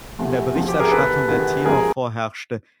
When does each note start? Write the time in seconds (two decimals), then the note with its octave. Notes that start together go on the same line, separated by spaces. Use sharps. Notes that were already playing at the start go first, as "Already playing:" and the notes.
0.18 E2 C3 F3 A3
0.55 E2 C3 F3 A3
0.68 G4
0.80 G#4 A#4
0.91 E2 C3 D#3 A4 B4
1.28 E2 C3 D#3
1.65 C#2 C3 F3 G#4 A#4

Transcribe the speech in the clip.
in der Berichterstattung der Tenor vorherrschte,